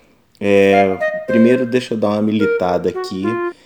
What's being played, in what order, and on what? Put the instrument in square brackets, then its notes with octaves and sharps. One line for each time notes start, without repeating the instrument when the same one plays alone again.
[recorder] F5
D#5
C5
A#4
F#4
F4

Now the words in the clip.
É, primeiro deixa eu dar uma militada aqui.